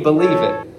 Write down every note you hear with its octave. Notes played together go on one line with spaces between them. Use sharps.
A4 C#5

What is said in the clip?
believe it.